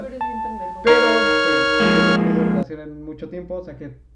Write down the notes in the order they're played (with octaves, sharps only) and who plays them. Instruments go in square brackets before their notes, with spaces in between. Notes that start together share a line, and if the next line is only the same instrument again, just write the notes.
[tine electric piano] A5
[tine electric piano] D#4 A#4 C7 [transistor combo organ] C#5 F6
[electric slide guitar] F3 G#3 A#3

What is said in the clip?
tú eres bien pendejo. Pero, pues, yo no he tenido relación en mucho tiempo, o sea que